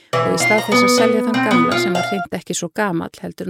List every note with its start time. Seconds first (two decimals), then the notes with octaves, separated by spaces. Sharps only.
0.13 E3
0.40 F4
0.58 A#5
0.72 B3
0.98 B3
1.34 C4
1.51 B3
1.71 F4
1.95 F5